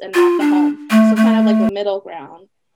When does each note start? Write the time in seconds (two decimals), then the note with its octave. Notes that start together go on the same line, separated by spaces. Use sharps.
0.14 F4
0.40 D4
0.91 A3
1.16 A3